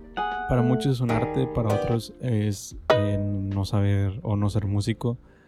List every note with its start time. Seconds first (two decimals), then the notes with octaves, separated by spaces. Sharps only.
0.17 G#4 F#5 G#5
0.58 A3
1.09 D#3 G3 G#4
1.70 B3 G4 D5
2.90 D#4 B4 D#5